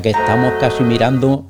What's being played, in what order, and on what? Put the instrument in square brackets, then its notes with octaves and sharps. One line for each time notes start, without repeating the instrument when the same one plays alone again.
[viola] F#3 D#5 [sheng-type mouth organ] A3 [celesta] C5 F#5 G6 [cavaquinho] A#5